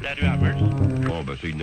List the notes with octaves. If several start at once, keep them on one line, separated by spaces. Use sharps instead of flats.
F2 C#3
F#2
G#2
G2 C3